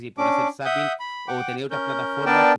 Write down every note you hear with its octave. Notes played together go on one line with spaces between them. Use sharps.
C#4 D4 D6
E5 F#5 D#6 G6
B5
F#5 G5 D6
C#4 A#4 G6
B3 D4 A#4 D5 G5 A5